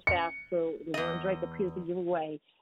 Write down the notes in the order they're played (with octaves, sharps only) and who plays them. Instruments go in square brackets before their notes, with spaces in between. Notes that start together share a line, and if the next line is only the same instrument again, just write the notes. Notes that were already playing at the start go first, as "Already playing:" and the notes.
[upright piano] C#7
[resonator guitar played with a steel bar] E2 D#5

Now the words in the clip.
styles to the one Drake appeared to give away